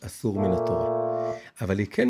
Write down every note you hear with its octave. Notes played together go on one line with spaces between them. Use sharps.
A#2 A3 A#3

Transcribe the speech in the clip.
אסור מן התורה. אבל היא כן